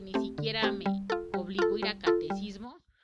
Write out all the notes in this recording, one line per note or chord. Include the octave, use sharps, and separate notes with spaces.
A3 C4 G4
D3
A3 C4 G4
G3
F4 A4
G3
F4 A4
G3
F4 A4
G3